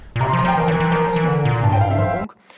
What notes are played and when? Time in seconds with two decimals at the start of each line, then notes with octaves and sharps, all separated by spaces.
0.16 A#2
0.20 C3 A#5
0.30 C6
0.33 F3
0.39 A#5
0.45 F3 G5
0.56 E3 A#4
0.68 E3
0.80 E3
0.91 F3 A#4
1.16 E3
1.28 D3
1.45 A#2
1.63 G2 A5
1.72 G5
1.75 A2
1.81 F5
1.87 G2 E5
1.98 F3 C5